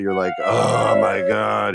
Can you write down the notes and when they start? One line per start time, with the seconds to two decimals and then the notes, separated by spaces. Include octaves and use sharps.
0.07 F#5
0.22 F5
0.38 E5
0.54 B4 E5
0.66 C5
0.70 F5
0.78 C#5
0.86 D5 E5
1.01 C#5